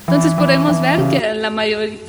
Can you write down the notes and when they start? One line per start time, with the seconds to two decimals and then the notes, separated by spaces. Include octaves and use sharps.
0.08 E3
0.38 E3
0.68 E3
0.98 C#3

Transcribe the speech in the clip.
Entonces podemos ver que la mayor-